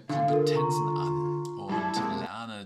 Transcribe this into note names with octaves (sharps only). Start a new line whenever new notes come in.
D3 D4 F5
F4 A4 A#4
A#5 C#6
G3 E4 A5
C3 G#3 A#3